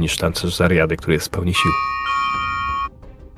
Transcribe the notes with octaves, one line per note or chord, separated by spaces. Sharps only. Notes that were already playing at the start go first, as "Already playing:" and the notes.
C#6 D#6 A#6 D7
C#6 F6 G7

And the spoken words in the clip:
niż tancerz z Ariady, który jest w pełni sił.